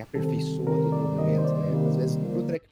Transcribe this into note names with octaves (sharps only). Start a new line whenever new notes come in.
C3 D#3 G3 C4 A4
C3 D#3 G3 C4 A#4
D5
C3 D#3 G3 A#3 D#5
C5
D5
C3 D#3 G3 A#3
D3 F3 A#3